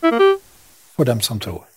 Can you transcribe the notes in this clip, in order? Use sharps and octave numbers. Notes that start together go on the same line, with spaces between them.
E4
A#3
G4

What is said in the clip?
for dem som tror.